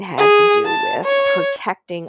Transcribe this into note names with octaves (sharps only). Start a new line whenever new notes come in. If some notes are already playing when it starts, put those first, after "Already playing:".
G#4
A5
C#5